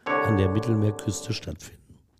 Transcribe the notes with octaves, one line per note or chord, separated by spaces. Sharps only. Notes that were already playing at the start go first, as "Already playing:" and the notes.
C2 D3 C#5